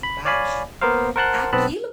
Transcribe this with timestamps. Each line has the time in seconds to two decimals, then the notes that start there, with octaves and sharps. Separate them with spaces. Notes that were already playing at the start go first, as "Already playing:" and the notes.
0.03 B5
0.25 C#5 D5 F5 G#5 B5
0.81 A#3 B3 A#4 C5 F5
1.16 A#4 C5 F#5 A5 C6 F#6
1.53 B1 B3 C4 A5 B5 F#6